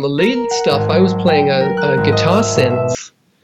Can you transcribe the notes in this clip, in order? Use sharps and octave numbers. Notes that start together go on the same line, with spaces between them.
A#4
F#5
G#1
F#3
G5
A#4
F#6
G#1
D#5
E5
B2
E5